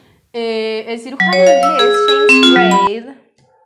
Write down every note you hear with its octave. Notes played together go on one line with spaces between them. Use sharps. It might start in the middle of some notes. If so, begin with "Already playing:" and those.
F#3
C#5
F5
E6
G#4
E6
G#4
C4
F4
F#3
B5